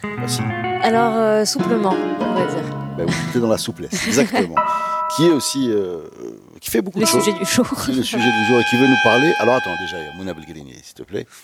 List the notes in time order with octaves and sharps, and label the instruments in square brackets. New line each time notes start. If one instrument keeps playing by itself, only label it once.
[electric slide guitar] G#3
B2
A2
F4
F#4
F#4
C#3
[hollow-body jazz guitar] F#3 G#3 E4 F4
D4 D#4 F4 G#4
G#3 A#3 D#5 B5
C#3 D4 A4 A#4 F#5 B5
C#2
E3 B3
[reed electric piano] D#5 B5 E6
[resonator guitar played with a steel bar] E4
[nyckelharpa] G5 G#5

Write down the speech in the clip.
Bah si, Alors, euh, souplement, on va dire. Bah, vous tout est dans la souplesse, exactement. qui est aussi, euh, qui fait beaucoup Le de choses. sujet du jour. Le sujet du jour et qui veut nous parler. Alors attends, déjà, il y a Mouna Belgrini, s'il te plaît.